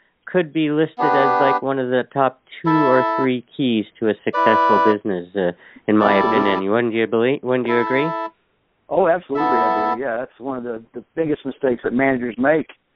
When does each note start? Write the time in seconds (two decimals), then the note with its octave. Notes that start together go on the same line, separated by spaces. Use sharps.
0.98 B3 D4 G4 B4
2.66 E4 A4 E5
4.34 E4 B4 D5
6.00 G3 E4 A4 D5
7.68 E4 A4 E5
9.35 B3 E4 A4 E5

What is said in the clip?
could be listed as like one of the top two or three keys to a successful business, uh, in my Absolutely. opinion. Wouldn't you believe? Wouldn't you agree? Oh, absolutely, I do. Yeah, that's one of the, the biggest mistakes that managers make